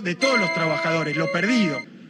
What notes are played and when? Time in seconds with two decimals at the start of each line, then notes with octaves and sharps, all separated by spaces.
0.22 E4 C7
1.16 C#5
1.46 D#4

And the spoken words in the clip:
de todos los trabajadores, lo perdido,